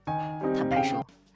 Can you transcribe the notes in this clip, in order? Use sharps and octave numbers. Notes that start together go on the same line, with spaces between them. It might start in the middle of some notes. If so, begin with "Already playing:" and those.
D#3 G#5
G3 C4 D#4
F5
C#3 G5